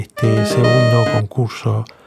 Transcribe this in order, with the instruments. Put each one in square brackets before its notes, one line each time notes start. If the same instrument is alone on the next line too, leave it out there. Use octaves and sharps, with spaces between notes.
[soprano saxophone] D5
[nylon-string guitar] G3 [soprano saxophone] D#5
[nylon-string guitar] G#3
D#3 G3
[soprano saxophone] D#5
[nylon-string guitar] D3